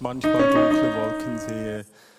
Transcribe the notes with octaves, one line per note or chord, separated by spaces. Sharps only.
D#4
C#4
D#4
D#4